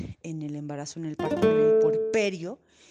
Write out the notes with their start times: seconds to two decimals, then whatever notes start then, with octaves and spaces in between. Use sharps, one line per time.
1.19 F4
1.25 A#4
1.31 D4
1.36 F4
1.42 A3